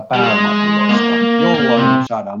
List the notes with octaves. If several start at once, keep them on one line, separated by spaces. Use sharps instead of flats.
G3
G#3
A#3
A#3
C3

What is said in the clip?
pääomatuloista, jolloin me saadaan